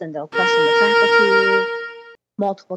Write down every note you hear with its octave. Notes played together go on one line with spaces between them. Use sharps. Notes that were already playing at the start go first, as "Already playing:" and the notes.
A#4